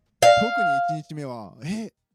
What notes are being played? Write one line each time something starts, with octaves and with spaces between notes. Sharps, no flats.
F5